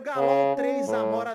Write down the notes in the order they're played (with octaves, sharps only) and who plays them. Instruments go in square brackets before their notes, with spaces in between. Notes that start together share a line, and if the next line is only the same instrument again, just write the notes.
[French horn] C#3
C#4
A2